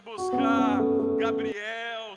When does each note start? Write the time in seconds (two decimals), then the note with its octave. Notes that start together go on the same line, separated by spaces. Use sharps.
0.18 F#4
0.33 B3
0.38 C#4
0.58 B3
0.79 A3
1.00 A3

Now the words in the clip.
buscar. Gabriel,